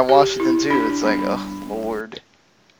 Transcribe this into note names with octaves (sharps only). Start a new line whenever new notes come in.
G4
E4
D4
G3 B3 D4